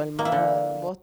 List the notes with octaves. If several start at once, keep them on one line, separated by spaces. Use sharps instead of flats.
A#3
E4
D3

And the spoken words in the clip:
al mar. Vos